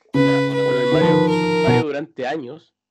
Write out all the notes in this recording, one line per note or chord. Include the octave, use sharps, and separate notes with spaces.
C#3 B4
B4
D#3
F3
D#3
A#4
B2